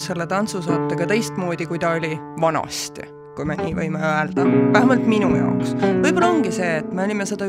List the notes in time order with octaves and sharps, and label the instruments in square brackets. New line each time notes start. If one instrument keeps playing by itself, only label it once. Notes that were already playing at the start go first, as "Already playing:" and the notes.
Already playing: [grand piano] D3 [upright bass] E3
[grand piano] D3
[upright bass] F#3
G3
F#3
[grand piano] C#3
B2
C#3
B2
[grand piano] C#3 [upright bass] F#3
[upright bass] E3
G3
F#3
A3